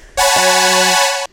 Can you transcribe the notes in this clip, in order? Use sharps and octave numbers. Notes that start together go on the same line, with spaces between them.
C#5 F#5 G#5 A5 B5